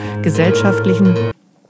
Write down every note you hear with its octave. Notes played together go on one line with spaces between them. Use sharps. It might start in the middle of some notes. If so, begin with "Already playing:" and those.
Already playing: G#2
A#2
A2 A#4
A2
A#2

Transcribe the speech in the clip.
gesellschaftlichen